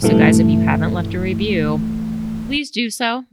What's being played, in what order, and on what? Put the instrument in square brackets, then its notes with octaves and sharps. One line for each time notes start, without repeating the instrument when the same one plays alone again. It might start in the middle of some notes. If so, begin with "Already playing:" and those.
[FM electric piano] A#1 G2 E3 A3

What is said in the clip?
So, guys, if you haven't left a review, please do so.